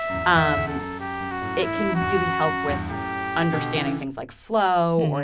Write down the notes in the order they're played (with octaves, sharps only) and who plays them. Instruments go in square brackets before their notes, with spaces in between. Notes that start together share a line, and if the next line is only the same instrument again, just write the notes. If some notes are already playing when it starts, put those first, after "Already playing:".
Already playing: [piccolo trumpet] E5
[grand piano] F#2
E2
[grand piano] E2 [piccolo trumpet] E5
[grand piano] E2
[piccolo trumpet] A4
[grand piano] F#2
[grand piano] F#2 [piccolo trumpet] G4
[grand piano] F#2
[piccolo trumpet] F#4
[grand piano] F#2 A2
[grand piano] A2 [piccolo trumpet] E4
[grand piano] G2
F#2
[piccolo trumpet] F#4
[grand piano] E2 G2
F#2
F#2
E2 G2
[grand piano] F#2 A2 [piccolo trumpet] G4
[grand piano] B2 D3
C#3 E3
D3